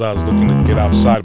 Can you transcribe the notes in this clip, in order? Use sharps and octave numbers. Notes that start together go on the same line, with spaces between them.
E2
G#3
C#3
E2
E2
G#3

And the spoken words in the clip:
I was looking to get outside,